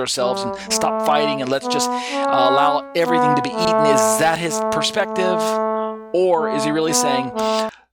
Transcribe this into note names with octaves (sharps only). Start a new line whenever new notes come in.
G3
A3
B3
C#4
B3
A3
A3
A3
A3
B3
A3